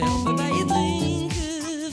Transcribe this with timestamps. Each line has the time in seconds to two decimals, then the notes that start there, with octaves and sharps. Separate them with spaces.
0.02 B3 B5
0.27 E3 C#6
0.51 F#2 C#6
0.70 G5
0.75 F#3 A5
1.01 D3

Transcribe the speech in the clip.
helpt me bij het drinken